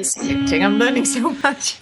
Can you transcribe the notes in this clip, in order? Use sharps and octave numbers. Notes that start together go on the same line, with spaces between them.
C#4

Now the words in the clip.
is fascinating. I'm learning so much.